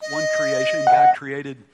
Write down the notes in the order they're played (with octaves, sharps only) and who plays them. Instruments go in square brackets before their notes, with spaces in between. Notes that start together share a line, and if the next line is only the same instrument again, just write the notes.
[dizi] D#5
[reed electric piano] F#5